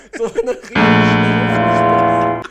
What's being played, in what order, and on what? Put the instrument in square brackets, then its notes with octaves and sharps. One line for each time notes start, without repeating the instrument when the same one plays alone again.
[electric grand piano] A#1 A3
[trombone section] E2 F4